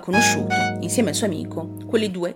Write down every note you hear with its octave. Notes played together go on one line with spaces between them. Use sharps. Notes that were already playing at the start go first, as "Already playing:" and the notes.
G#2 F#3 A#3 D#4 G#5
F#5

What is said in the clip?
conosciuto, insieme al suo amico, quelle due